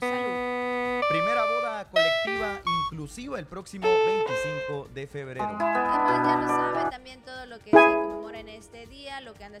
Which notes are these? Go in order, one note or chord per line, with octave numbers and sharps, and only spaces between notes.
B3
D5
E5
G4
C#6
A4
C5
G#3
E4
B3
D4
B2
D4
D5
E3
E4 G#4 G#5